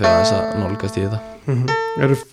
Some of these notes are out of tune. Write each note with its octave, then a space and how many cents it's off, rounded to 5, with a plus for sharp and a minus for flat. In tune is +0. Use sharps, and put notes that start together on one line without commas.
A3 +15
A4 +40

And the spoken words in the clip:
fyrir aðeins að nálgast í þetta. Mm Eru